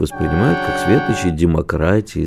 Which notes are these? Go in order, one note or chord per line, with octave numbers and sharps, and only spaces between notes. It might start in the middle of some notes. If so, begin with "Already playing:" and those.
C#3 F#3 D4 C#5 F#5 G5